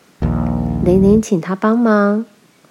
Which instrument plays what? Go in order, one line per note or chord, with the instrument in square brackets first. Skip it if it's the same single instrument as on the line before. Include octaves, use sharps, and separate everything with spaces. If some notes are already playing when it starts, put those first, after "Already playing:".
[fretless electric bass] A#1 D#2